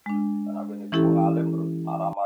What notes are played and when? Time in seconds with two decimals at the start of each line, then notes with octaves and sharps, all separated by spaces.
0.06 G#3 D4
0.92 E3 C#4 E4 G4 A4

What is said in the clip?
aku jadi wong alim terus marama